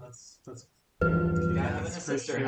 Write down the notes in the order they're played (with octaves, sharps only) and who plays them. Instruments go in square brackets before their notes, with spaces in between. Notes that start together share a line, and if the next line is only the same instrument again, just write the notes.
[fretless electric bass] E2 G2 F3 [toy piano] B4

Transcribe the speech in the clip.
That's that's kick Yeah, him and his sister sure.